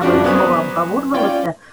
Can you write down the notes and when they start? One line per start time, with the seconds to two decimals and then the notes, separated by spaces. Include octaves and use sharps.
0.01 F#2 C#3 G3 D4 F4 F#4
0.24 F#3 B3 B4 C5 G#5 D#6
1.14 C#4 F4 D5 G5